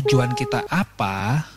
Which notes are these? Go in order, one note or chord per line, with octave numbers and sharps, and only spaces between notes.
G#4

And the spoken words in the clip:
tujuan kita apa,